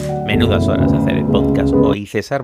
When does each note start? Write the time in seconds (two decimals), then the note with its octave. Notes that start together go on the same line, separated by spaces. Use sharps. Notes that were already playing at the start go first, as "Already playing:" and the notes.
Already playing: D2 D3 F#3 D5
0.09 F#5
0.32 F#1 E2 B2 A3 A4
0.44 E4
0.56 C#4
0.68 C#4
0.79 D2 C#3 F#3 B3
1.26 C#2 C#3 G#3 B3
1.73 C#3 G#3 B3